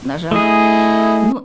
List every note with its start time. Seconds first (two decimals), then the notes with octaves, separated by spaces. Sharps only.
0.31 A3 E4 G#4 D#5